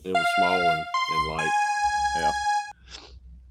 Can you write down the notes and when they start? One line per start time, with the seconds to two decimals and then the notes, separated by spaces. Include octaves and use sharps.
0.15 F5
0.94 C6
1.39 G#5